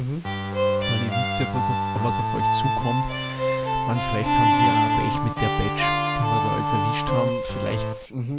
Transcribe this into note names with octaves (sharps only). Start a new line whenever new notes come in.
G2 G4
C5
D5
F5
A5
A2 A5
G2
A2
A5
C3 A5
D5
C5
A4
F4
D4
C3
G2
A2
C3
D3
D3 G4
F4
A4
A4
C3 C5
G2 C5
A2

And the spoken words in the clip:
Mhm. Wenn ihr wisst ja, was auf, was auf euch zukommt. Man, vielleicht haben wir auch ein Pech mit der Batch, die wir da jetzt erwischt haben. Vielleicht Mhm.